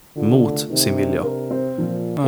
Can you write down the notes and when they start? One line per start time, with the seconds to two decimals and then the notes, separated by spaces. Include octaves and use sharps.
0.16 D3 F4
0.44 A3
0.70 C3 D#3
0.98 D4
1.23 C3 A#4
1.51 C4
1.78 A#2 F3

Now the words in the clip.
mot sin vilja. Ja.